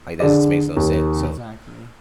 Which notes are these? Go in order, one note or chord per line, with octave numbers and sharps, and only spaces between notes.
D3 G#4 D5
D#2